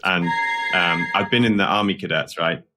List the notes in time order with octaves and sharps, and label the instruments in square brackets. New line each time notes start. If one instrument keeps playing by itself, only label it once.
[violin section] A#5 G#6 C7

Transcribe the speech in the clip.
And um, I've been in the army cadets, right?